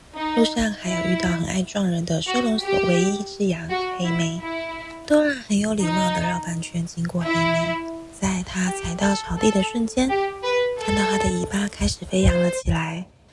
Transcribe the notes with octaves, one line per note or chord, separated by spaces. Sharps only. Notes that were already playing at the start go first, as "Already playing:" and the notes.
D#4
E4
F#4
G4
F#4
E4
E4
D#4
E4
G4
A4
A4
G4
B4
A4
C5